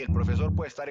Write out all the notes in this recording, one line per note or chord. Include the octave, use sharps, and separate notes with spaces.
E2 G2